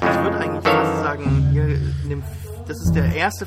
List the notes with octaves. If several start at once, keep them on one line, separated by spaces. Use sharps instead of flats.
F2 A2 C#3 G#3
F#2 D#3 E3 A4 C#5 F5
D#2 C#3 C4
G#1 F2 E3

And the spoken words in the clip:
ich würde eigentlich fast sagen, hier in dem, das ist der erste